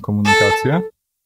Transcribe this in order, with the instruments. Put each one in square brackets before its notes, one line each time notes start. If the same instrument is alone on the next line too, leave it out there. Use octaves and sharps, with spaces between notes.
[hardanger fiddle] A4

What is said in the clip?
komunikację.